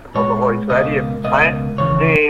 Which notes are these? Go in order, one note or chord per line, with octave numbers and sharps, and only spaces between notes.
A#2 G#3 B3 C#5
C#2 B2 A#3 D#5
C#2 B2 A#3 D#5
D#2 C#3 E3 C#5